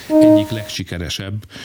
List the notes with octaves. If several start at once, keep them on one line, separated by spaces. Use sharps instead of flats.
D#4